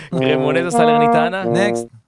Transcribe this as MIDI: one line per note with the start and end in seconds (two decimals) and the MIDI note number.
0.14 0.63 48
0.72 1.25 58
1.43 1.80 46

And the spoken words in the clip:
קרמונזה סלרניטנה, נקסט.